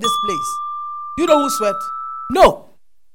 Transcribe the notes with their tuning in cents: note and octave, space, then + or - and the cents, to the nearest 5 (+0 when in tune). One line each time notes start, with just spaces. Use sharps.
D6 +20
E6 +0